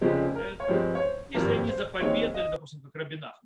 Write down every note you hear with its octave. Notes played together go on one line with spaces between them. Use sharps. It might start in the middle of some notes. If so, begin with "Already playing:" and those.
F1 F2 C#3 F3 G#3 C5
A#4
C#5
G2 F3 G#3 C4 C5
C#5
C5
G#1 G2 F3 C4 A#4
C5
D#2 D#3 G#3 C4 C#5
D#5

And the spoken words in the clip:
Э, если они заповедали, допустим, как Рабинах.